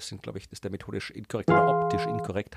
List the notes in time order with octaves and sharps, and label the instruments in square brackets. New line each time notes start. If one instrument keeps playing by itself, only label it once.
[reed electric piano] E3 G#4 F5 C6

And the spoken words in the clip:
sind, glaube ich, das ist der methodisch inkorrekt oder optisch inkorrekt